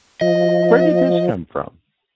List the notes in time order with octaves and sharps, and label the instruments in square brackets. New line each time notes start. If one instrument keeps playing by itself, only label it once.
[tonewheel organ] F3 [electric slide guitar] D#5